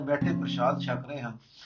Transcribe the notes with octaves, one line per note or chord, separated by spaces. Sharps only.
C3 F3 B3 C#4